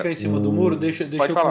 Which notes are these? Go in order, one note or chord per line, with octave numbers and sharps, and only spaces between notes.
G#2